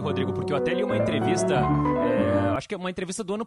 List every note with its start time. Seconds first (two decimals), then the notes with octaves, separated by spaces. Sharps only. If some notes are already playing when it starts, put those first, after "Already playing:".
Already playing: G2
0.09 F#3
0.25 F#3
0.42 F#3
0.57 B3 B4
0.73 B3 C5
0.89 A2 C5
1.00 D5
1.05 A2 E5
1.21 F#3 F#5
1.37 F#3 E5
1.53 D2 F#5
1.63 C6
1.69 D3
1.74 C6
1.85 B3 B5
1.96 E5
2.01 D4
2.07 C5
2.17 G2
2.33 D4